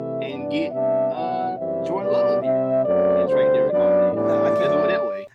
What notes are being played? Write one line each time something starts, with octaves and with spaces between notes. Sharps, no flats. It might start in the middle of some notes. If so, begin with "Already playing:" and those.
Already playing: C3 E3 A3 E5
G2 E3 B3 D4 D5
C3 G3 B3 D4 E5
C2 B2 F#3 B3 F#5
F#2 E3 G3 C4 E5
C2 B2 G3 B3 D5
C3 G3 C4 E5
F#2 F#3 A3 C4 D5
D2 C3 G3 C5
F#2 F#3 B3 D4 D5
A2 E3 G3 B3 D4 D5
F#2 D3 F#3 A3